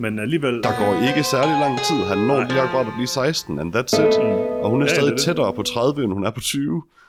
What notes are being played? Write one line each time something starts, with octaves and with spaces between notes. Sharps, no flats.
B3
C5
G#5
G#4
F3
B3 A4 D#5 E5